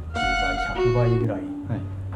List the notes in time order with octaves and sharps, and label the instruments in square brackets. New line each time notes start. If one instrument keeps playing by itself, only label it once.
[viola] F5 F#5
F#4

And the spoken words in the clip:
10倍100倍ぐらいはい。